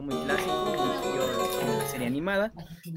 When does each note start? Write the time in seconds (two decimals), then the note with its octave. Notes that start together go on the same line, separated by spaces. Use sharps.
0.11 D#2 G4
0.29 F#3 G4
0.48 D#3 F#4
0.66 D#3 F4
0.78 F#4
0.84 D#3 F4
1.02 F#3 B4
1.20 F#2 C5
1.34 C#5
1.39 F#3 C5
1.53 C#3 B4
1.67 A4
1.80 G#4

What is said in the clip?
Muy clásico, muy como la serie animada.